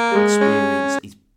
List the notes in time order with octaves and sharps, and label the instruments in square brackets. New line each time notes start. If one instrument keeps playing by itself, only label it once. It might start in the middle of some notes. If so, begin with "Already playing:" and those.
Already playing: [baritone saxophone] A#3
[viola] G#3
[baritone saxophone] C#4